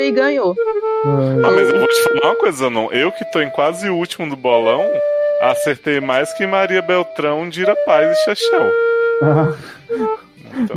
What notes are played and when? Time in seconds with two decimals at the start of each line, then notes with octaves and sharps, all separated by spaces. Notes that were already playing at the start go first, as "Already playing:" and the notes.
Already playing: G#4
0.56 A#4
0.65 A4
0.73 G#4
0.81 A4
1.35 A#4
2.92 E5
4.49 D5
4.62 C#5
4.76 D5
6.01 D#5
6.06 E5
7.63 D#5
7.74 D5
7.87 D#5
8.41 A#4
9.89 A#4
9.98 A4